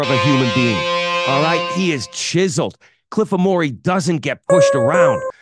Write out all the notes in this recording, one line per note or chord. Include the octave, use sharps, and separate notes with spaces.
F3 C5
C#5
C5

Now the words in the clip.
of a human being. All right. He is chiseled. Cliff Omoruyi doesn't get pushed around.